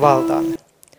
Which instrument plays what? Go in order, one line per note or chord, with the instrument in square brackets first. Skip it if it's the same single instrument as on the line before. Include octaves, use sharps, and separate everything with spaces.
[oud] E4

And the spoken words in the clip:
valtaanne.